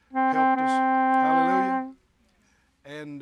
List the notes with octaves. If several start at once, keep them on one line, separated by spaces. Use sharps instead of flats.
C4
C4
C4